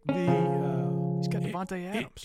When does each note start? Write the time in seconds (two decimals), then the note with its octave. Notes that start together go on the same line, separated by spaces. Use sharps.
0.09 C#4
0.27 C#3 F3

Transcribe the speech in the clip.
the. Uh, He's got Davante Adams.